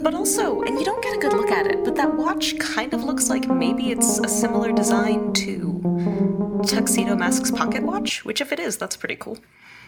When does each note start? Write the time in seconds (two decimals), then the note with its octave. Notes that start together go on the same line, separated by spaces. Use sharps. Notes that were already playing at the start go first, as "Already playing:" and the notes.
Already playing: C4 D4 D#4
0.20 G4
0.34 G#4
0.48 A#4
0.63 A#4
0.77 C5
0.97 A#4
1.05 G#4
1.18 G4
1.26 G#4
1.33 A#4
1.51 G4
1.71 F4
1.90 D#4
1.96 D4
2.04 D#4
2.93 A#3
3.02 C4
3.21 A#3
3.30 C4
3.50 C4
3.59 A#3
3.86 G#3
3.98 A#3
4.09 G#3
4.20 A#3
4.31 G#3
4.43 A#3
4.54 G#3
4.65 A#3
4.77 G#3
4.88 A#3
4.99 G#3
5.28 G3
5.56 F3
5.85 F3
6.07 G#3
6.12 G3
6.41 G#3
6.53 G3
6.59 G#3
6.72 C4
6.78 A#3
6.98 A#3
7.26 C4
7.53 A#3
7.68 G#3
7.82 D4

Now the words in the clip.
But also, and you don't get a good look at it, but that watch kind of looks like maybe it's a similar design to Tuxedo Mask's pocket watch, which if it is, that's pretty cool.